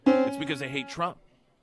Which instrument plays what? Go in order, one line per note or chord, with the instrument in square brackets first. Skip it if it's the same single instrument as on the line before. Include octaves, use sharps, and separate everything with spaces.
[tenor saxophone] C4 [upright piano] C#4